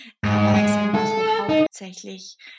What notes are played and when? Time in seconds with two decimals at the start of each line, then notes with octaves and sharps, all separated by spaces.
0.24 G#2
0.54 G#3
0.95 A4
1.49 D#4